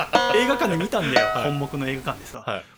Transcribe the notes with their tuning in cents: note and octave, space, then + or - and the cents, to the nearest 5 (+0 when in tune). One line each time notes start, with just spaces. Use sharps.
B3 -35 C5 +20
D#5 +40 F#5 +0